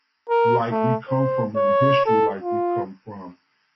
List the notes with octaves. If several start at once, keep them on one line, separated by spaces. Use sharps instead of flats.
A#4
A3
C5
C#5
A4
F4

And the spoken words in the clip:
like we come from in history like we come from